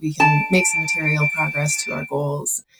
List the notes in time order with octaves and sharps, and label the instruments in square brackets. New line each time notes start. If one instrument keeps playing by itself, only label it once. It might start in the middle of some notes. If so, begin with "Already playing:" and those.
[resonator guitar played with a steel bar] A5 [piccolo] D7